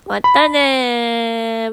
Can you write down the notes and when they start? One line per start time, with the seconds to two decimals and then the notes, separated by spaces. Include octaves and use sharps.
0.24 B5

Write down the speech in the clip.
またねー。